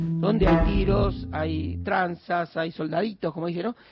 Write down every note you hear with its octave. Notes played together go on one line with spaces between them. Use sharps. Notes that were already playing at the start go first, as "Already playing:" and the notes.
Already playing: E3
D#3
E3
D#3
D3
A#2
F2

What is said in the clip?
donde hay tiros, hay tranzas, hay soldaditos, como dicen, ¿no?